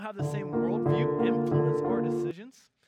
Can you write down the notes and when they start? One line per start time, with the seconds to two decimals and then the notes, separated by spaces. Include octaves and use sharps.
0.19 D3
0.53 A#3 F4
0.86 D3
1.18 A#3 F4
1.51 D3
1.84 A#3 F4